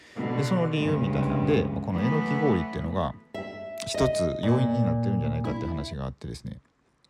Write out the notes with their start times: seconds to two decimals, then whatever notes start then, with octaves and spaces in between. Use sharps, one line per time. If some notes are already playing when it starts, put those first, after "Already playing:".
0.15 B2 D3
0.75 D2 G2 C#3 G#3
1.90 E3 F#3 A3 B3
3.34 E5
3.94 D#5
4.43 A#2
5.45 E4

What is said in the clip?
でその理由みたいなんで、まあ、このえのき氷っていうのが一つ要因になってるんじゃないかって話があってですね。